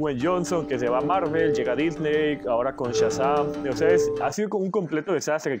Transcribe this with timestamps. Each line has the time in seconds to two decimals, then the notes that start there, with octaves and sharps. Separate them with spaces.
0.20 G2
0.46 G2
0.73 G2
0.87 F2
1.00 G2
1.13 G2
1.26 A2
1.39 G2
1.53 F2
1.65 G2
1.79 G2
1.96 F2
2.13 G2
2.84 A2
2.98 F2
3.10 G2
3.23 F2
3.37 G2
3.54 G2
3.72 A2
3.89 C3
4.16 C3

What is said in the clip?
Johnson que se va a Marvel, llega a Disney, ahora con Shazam. O sea, es, ha sido como un completo desastre.